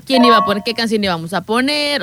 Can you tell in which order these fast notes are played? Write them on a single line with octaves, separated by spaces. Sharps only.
F5 A#5 D#5 C#6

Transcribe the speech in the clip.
quién iba a poner, qué canción íbamos a poner.